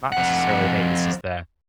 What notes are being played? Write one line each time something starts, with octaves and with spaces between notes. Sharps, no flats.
F2 F#5